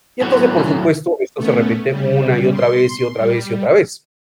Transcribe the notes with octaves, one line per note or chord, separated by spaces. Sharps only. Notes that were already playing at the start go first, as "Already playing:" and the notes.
A2 F#3
A3 B3 C#4
C#3 G3
C6
G3